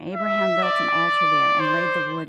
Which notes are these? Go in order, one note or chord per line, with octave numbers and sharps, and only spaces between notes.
E5
D5
C5